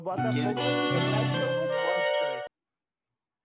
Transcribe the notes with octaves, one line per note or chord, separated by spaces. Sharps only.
B2 F#5
D4 F#4 B4
C3 E3
C5
A#4 D5 F#5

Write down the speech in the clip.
Botafogo o vai se livrar de Douglas Borges também.